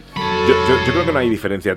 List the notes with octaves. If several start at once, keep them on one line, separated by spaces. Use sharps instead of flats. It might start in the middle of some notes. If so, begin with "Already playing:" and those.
F2 F#3 A4 C#5 A5 B5 C#6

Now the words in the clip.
Yo, yo, yo creo que no hay diferencia.